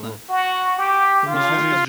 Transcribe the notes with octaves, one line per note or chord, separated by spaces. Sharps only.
F#4
G4
F4